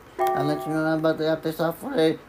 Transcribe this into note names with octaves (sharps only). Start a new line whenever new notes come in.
F#4 E5 G5 D6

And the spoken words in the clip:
I'll let you know about the update software.